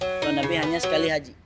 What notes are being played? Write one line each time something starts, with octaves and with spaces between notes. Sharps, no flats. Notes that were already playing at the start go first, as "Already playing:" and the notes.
F#3
D#4
C#3
B3
F#3